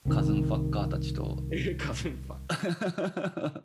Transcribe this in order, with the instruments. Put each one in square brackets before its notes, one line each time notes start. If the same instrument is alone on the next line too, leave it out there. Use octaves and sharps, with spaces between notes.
[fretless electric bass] C2 C3 D#3